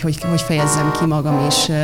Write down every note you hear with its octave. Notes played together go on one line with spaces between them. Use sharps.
C#5 E5
G#3 D4 D#4 F#4 A#4
D3 D#3 B3 C4